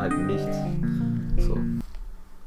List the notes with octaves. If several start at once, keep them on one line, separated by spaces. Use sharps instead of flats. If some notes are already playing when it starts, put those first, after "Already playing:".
Already playing: D3 G3 C4 F#5 G5
D3 D#5
G3
D3
F3
A#2
A#3
A#2
F3
A#2